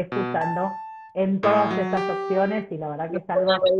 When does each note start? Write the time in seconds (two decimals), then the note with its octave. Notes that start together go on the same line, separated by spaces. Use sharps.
0.12 B2
0.41 A5
1.43 A2
1.71 F#3
1.97 G4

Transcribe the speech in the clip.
escuchando en todas estas opciones y la verdad que es algo